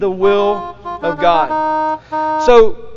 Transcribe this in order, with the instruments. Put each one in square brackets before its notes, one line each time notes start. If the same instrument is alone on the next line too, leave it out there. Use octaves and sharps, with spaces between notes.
[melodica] F4
F4
F4
D4
D4
D#4
D#4
D#4